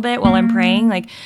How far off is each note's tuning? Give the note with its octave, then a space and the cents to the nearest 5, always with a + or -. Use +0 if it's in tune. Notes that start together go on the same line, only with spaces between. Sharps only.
A#3 -25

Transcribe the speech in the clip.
bit while I'm praying. Like